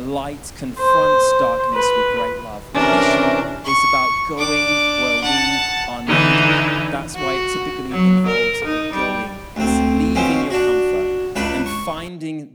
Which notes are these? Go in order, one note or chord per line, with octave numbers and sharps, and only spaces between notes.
C5
B4
C3 E3 C#4 D4 A#4
C#6
D4 D6
F#5 A5
D3 E3 D#4
F#4
F#3
A#4
D#4
G3
D2 C4
B2 F3 C4 C#4
D4 F#4
C#2 D4 B4
C#6